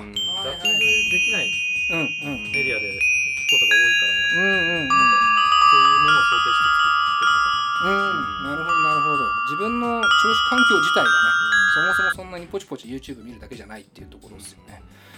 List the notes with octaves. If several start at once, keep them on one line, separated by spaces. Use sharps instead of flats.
G7
F7
D#7
F7
D#7
D7
D#7
F7
G#6
D6
D#6
D#6
D6
D#6
F6
D#6
D#6
D#6
D#6
F6
D#6
D6
F6
D#6
F6
G6
G#6